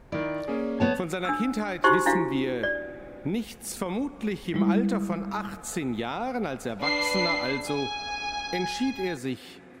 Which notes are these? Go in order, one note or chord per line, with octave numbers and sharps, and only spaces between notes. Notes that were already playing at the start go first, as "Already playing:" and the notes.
D#3 E4 D5
A#3 C#4 G#4
B3 C#5 A5
D4 D#6 E6
D#4 E4 F#4 G4 C5 C#6
D4 E4 F#4 F5
D5
G3 G#3 E4
D4 B4 C7
G#5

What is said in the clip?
Von seiner Kindheit wissen wir nichts, vermutlich im Alter von 18 Jahren, als Erwachsener also, entschied er sich